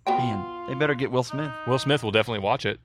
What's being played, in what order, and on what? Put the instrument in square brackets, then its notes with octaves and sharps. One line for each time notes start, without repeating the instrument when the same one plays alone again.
[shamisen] B3 F#4 G5 [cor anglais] F4
[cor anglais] D#4